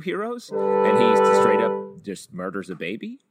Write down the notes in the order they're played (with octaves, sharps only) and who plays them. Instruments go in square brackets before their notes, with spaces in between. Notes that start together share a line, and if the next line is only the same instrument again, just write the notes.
[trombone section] D3 G3 A4 B4